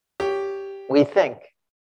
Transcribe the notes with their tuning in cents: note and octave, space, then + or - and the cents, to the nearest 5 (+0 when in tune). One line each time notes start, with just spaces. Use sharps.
G4 +0 C#5 +15